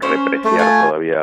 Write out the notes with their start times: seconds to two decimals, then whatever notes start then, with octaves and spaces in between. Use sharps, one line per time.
0.02 C#4 C5
0.44 A3
0.59 F4 G#5